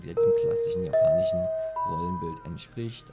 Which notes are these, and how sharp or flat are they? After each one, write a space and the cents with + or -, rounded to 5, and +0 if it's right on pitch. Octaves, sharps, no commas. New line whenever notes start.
A#4 -5
E5 -45
B5 -5